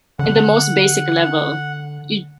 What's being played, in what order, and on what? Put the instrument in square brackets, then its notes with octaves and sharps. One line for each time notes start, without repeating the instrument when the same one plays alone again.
[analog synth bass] D3 [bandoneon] F#5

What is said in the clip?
in the most basic level you,